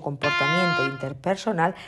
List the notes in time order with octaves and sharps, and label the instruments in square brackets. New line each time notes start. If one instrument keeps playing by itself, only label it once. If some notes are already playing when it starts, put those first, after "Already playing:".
[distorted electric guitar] F4